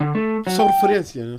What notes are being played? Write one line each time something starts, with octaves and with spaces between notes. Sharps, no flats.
D3
A3
F#3
G5